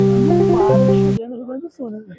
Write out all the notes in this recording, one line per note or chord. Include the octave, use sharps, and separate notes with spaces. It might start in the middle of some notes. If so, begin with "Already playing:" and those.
Already playing: C3 G3 G4
F4
G4
F4
G4
C3 G3 C5
G4